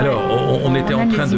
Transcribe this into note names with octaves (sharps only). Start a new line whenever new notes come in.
G4
F3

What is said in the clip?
Alors, on, on était On a en train des de.